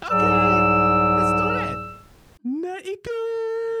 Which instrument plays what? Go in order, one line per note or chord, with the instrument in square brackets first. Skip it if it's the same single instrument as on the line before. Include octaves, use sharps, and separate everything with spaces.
[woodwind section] C2 G#2 F#3 G#4 D5 E6